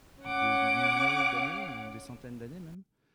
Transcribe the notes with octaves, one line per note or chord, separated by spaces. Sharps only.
C#4 F#5 D6